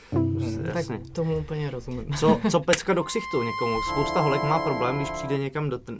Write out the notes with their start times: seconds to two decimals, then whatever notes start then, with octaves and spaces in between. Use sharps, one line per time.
0.12 G2 C3 E4
2.98 C6
3.87 D3 F3 E4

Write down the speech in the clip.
Prostě, tak jasně. tomu úplně rozumím. Co, co pecka do ksichtu někomu? Spousta holek má problém, když přijde někam do,